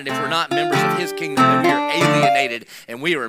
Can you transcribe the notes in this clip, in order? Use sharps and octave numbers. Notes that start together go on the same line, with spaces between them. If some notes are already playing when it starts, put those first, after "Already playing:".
C3 A3 C4
F4
D3 F3 A3 G4
C3 F3 A3 C4
F4
D4
D3 F3 A3 D5
F5